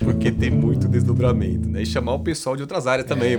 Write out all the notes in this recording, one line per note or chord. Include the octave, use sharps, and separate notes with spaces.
E2 A2
E2 A2
A2 D3
A2 D3
G2 C3
E2 A2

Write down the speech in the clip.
porque tem muito desdobramento. Né? E chamar o pessoal de outras áreas também, é.